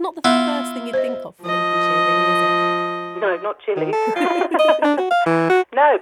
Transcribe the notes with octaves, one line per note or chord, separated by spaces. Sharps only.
B3 E4 F4
C5 D#5
F3 D#5
D#3
A4
F4
D#5
D4
F#4
F5
E3
F#4